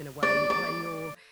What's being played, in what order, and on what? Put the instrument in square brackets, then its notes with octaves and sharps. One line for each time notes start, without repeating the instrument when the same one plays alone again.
[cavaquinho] D5
D5